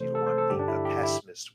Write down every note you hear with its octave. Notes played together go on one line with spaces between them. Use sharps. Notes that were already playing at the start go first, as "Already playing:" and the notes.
Already playing: C3 E3 A3 C4 A4 C5
A4
C5
A4
G2 D3 G3 G4
D4
E4
G4
E4